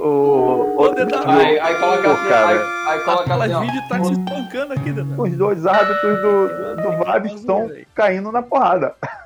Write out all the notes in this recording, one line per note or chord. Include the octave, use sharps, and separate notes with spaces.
D4 D#4 G#4 A#4 F#5
F4 D6
C3
G#5
F#3
G5
C#3
D5 E6 F#6 A#6
D#5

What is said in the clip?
O, Ô, Dedá. Aí, aí coloca assim, cara. aí, aí A coloca fala assim, ó, vídeo tá o- se espancando aqui, Dedá. os dois árbitros do, do uma VAR estão caindo na porrada.